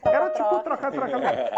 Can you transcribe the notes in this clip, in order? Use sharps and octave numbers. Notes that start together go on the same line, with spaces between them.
D#5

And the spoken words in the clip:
Era tipo Troca-troca.